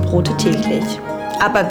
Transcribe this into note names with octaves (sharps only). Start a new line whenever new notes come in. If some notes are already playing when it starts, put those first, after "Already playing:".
Already playing: G1
D3
A3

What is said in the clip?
Brote täglich. Aber